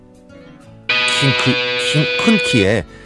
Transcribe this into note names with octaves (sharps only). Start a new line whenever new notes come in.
B4 D#5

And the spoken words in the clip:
킨, 크, 킨, 큰 키에